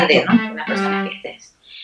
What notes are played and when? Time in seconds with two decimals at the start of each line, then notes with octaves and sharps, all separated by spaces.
0.31 A3
0.68 A3
0.74 G3